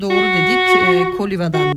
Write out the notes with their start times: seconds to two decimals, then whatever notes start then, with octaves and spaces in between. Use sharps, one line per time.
0.10 F#4
1.54 F#4